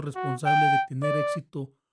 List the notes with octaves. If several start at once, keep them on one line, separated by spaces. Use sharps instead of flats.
F#4
G5
D5